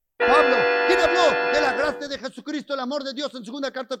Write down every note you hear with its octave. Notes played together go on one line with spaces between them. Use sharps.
G2 B2 F4 B4 A5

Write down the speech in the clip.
Pablo. ¿Quién habló de la gracia de Jesucristo, el amor de Dios en segunda carta de